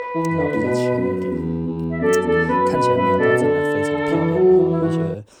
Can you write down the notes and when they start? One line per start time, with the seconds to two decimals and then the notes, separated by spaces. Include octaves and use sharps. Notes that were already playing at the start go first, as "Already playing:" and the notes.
Already playing: B4
0.15 E3
0.39 D3
0.55 A2
0.62 B2
0.98 F#2
1.32 E2
1.67 E2
1.91 E5
2.02 F#2 A4 D5
2.25 E2 A4 D5
2.48 F#2 B4
2.73 B2 B4
2.96 F#2 B4 E5
3.18 B2 A4 D5
3.42 D3 A4
4.11 E3
4.36 F#3
4.58 E3
4.70 E4
4.82 E3 F#4